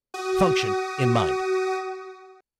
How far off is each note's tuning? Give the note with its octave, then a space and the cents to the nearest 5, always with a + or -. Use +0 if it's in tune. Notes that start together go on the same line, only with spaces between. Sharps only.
F#4 +30 D#6 +0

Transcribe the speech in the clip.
function in mind.